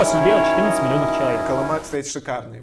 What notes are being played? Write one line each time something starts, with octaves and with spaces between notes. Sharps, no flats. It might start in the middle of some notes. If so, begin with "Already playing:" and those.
Already playing: D#3 F#3 C#4 E4
C#5
D#5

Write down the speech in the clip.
посмотрело 14 миллионов человек. Колыма, кстати, шикарный.